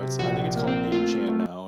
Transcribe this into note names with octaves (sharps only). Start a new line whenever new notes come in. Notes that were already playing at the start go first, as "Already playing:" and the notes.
Already playing: C3 F#3
A#1 F#4
A#3
C4
A3 F4
A3